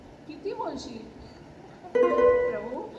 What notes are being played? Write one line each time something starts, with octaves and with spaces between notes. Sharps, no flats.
B4
F4
D5
B4